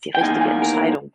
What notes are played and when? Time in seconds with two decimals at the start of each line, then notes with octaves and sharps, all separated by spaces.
0.15 G5
0.21 E2 D#3 A#3 G#5
0.41 G#5
0.62 A#4